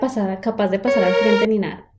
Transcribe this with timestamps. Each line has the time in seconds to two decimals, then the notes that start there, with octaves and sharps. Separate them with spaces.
0.87 A#4 C#5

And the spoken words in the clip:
pasada, capaz de pasar al frente ni nada.